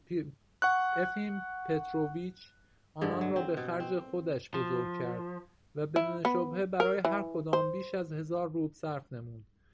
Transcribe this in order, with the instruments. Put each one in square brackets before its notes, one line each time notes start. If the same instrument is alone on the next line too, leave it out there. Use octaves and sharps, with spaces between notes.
[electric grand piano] F#5 C#6 F#6
[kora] G2 D3 G#3
F#3
C4
B2
C4
[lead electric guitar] F3
[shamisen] E4
B3
A#4
E3
C5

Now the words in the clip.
پی... افیم پتروویچ آنان را به خرج خودش بزرگ کرد و بدون شبهه برای هر کدام بیش از هزار روب صرف نمود